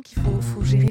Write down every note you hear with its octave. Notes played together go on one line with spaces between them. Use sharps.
C3
A#2
C3